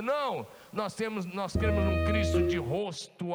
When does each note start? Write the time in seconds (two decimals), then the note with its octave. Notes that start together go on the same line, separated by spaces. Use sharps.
1.55 E2 D#5
2.34 F4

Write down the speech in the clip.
Não, nós temos, nós queremos um Cristo de rosto